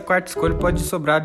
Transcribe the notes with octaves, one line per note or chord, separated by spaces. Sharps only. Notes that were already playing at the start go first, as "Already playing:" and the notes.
Already playing: E4
E4 G#4
C#3
C#3 D4 F#4
D3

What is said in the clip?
quarta escolha pode sobrar